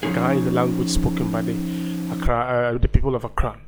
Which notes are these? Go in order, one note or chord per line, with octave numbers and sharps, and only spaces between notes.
F3 C#4 D#4 G#4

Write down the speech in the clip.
Ga is a language spoken by the Accra, uh, the people of Accra.